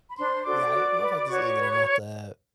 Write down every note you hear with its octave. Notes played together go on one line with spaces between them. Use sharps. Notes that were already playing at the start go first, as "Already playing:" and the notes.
B5
D4 C5 C6
F#4 A4 C5 D5 D6
F#4
B4
F#4 C#5 C#6
B4